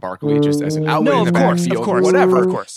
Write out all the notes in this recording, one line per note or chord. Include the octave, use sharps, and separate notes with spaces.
D3
D#3
F3
F#3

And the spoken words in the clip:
Barkley just as an outlet No, in the course, backfield, of course, whatever. of course.